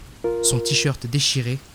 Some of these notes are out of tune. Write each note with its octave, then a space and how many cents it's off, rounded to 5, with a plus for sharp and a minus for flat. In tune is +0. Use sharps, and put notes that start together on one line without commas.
F4 +0 A#4 +0